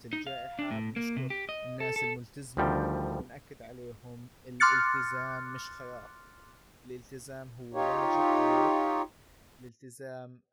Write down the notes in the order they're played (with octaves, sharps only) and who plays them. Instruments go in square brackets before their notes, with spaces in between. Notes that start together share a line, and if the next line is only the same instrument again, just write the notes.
[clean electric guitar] D#4
F5
D4
A2
A#3
C3
G4
D#5
A4
A4
[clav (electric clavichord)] D2 D#3 F3 G3 G5
[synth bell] C6 D6 F6 F#6 A6 C#7
[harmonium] D#4 F4 G4 C#5